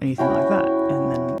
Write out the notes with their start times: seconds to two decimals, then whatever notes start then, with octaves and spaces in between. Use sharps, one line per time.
0.18 C#4 E4 F#4 G5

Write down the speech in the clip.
anything like that. And then,